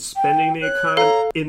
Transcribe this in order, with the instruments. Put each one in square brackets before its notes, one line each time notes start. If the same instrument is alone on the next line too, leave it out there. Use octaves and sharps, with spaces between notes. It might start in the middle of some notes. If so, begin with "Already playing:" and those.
[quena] G5
[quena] C#5 [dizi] F#6
[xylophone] A4 F5 [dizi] A#5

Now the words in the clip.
spending the economy in